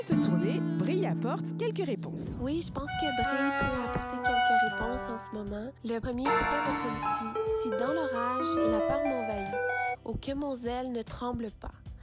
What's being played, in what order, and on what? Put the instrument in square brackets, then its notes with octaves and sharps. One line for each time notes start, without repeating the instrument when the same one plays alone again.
[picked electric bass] E3 A3 D4
[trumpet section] F#5
C#4
B3
F#5
G3
[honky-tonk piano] F#1 A#4 A5 E6 A6 C7
D3
G#5 E6
[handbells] A4
C5
D#6
E4
D5
E5
G5
G5
B4
F#5